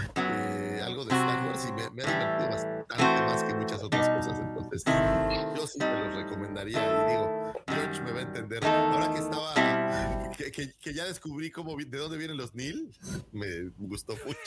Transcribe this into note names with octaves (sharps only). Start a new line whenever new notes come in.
F#2 F#3 B3
C3 F#3 C4 F#4
A2 E3 G3
E3 A3 C4 F#4 C5
B2 G3 D#4
C3 D#3 A3 C4 E4
A2 G3 C4 D#4
D#3 A3 E4 A4
F#2 D#3 G3
E2 D#3 A3 D#4 A4
B2 G3 C4 E4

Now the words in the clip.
eh, algo de Star Wars y me, me ha divertido bastante más que muchas otras cosas. Entonces, yo sí te los recomendaría. Y digo, George me va a entender. Ahora que estaba, que, que- que ya descubrí cómo de dónde vienen los Nil, me gustó mucho.